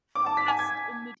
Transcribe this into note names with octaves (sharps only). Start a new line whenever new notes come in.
D6
A5
B6
G#5
G#6